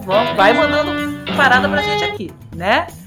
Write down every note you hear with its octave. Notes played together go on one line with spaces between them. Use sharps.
B3 E4
D4
G#2 F#3
G2
G#4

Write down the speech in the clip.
Vamos, Parabéns, vai João. mandando parada pra gente aqui, né?